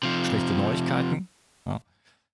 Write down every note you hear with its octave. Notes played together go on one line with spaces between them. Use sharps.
C3 F3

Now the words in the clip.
schlechte Neuigkeiten, ja.